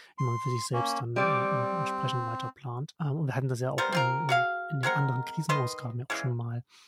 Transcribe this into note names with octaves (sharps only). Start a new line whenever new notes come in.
C6
A#3 C#4
G3 C4 D5
G3 B3 A#4 C5
C4 F4 A#4
F#4 G#4 F5
G#3 C4 A#4 F#5
D#3 B4 D#5 C6
C#3 E3 G#3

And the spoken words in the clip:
wie man für sich selbst dann äh, entsprechend weiter plant. Ähm, und wir hatten das ja auch in, in, in den anderen Krisenausgaben ja auch schon mal